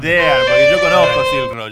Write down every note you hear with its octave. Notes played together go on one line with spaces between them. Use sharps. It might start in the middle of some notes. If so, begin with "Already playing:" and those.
C5
D5
D5
C5